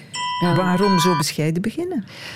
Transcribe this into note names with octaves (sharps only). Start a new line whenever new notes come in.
B5 B6 E7 F#7 G7
F#6
B5 G6 D7
C#6 D6 G#6 A6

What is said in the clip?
Ja. Waarom zo bescheiden beginnen?